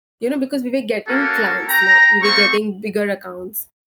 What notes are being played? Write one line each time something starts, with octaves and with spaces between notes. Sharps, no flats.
A#3 C#4 F#4 A4 A#4
G5 A#5
A3 A#3 C4 C#6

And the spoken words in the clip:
you know, because we were getting clients now. We were getting bigger accounts